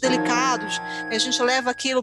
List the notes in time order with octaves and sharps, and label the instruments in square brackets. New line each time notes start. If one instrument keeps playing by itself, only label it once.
[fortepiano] D#3 F3 F#3 [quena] G#6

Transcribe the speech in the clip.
delicados, né? a gente leva aquilo